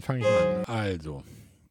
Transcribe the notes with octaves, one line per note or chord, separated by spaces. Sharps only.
G#2 F#3 G#4 C5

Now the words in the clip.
fange ich mal an. Also,